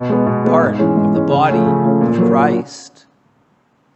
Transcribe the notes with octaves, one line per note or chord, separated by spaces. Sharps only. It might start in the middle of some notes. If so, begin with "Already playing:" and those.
Already playing: B2
G#3 B3
B2
G#3 B3
G#2
E3 G#3 C#4
G#2
E3 G#3 C#4
C#3
F3 A3 C#4
C#3
F3 A3 C#4
A#2
F#3 A#3
A#2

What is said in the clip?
part of the body of Christ.